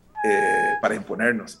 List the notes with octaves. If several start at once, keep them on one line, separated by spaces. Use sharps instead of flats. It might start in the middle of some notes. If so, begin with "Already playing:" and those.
G#5